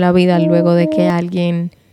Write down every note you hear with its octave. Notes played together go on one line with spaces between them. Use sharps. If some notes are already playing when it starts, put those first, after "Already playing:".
D#4
D#4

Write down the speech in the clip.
la vida luego de que alguien